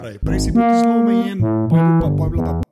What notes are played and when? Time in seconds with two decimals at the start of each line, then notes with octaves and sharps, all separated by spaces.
0.23 G#1
0.55 A#3
1.40 A2
1.72 E3
2.00 G1
2.35 E2